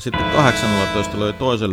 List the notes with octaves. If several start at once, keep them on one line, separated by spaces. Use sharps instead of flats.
G#1 F2 E4 B4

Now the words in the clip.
sitten 18 löi toisen